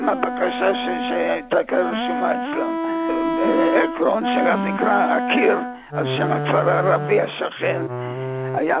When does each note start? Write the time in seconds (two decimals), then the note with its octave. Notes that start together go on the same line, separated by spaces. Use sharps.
0.02 B3
0.10 C4
0.19 B3
1.70 C4
1.81 B3
1.91 A3
2.01 B3
2.47 D4
2.55 E4
4.22 B3
4.51 G3
4.79 B3
5.92 D3
6.04 C3
6.18 D3
7.59 C3
7.88 B2
8.16 C3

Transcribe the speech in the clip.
מהבקשה ש... שהייתה רשומה אצלם. עקרון, שאז נקרא הקיר, על שם הכפר הערבי השכן, היה